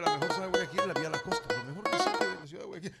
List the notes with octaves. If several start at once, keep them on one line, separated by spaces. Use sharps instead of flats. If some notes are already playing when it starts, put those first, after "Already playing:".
G#4
B4
A#4
B4
C#5
B4
B4
A#4
B4
C#5
F4
F#4
G#4
A#4
B4